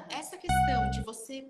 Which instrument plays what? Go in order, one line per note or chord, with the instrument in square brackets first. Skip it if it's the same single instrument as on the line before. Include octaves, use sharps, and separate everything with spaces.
[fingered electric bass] C2 [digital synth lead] F#5